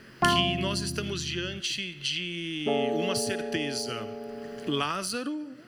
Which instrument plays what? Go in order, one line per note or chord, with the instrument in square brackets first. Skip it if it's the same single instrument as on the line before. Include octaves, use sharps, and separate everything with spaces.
[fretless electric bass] E2 C3 G3 [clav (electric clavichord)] F4
[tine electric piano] A#3 G#4 A4 D5 F5 G#5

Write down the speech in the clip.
que nós estamos diante de uma certeza: Lázaro